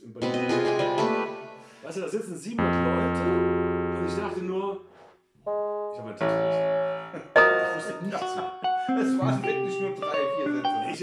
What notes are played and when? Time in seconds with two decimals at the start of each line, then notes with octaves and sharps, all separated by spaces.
0.22 B2 C4 B4
0.34 D#5
0.49 C3 F4 G#4 A#4
0.65 G#3 C4 G4 G#5
0.79 G3 C4 F4
0.98 A3 A#3 G4 B4
2.58 F2
3.26 F4 F#4 G#4
5.47 G#3
6.21 A1 C#4
7.36 F3 F#4 A#4 D#5 A#5 D#6
8.22 F#4
8.64 F#5
8.89 C4
9.22 C3
9.44 G4
10.02 D5
10.14 C#5
10.46 D4
10.65 G5